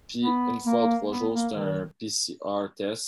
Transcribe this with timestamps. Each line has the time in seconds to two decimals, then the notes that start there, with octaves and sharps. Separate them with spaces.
0.21 B3
0.66 A#3
1.10 B3
1.32 A#3
1.55 D#3